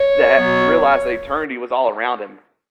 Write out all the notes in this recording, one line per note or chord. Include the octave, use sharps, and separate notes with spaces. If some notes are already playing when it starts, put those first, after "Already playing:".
Already playing: C#5
B2 F#3 B3